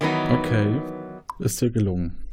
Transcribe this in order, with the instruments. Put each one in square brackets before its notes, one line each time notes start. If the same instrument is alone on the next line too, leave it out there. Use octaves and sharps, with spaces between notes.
[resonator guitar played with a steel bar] D#3 E3 F#3 B3 D#4